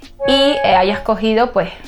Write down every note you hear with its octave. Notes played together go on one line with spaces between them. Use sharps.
C#5 G#5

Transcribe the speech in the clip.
y eh, hayas cogido pues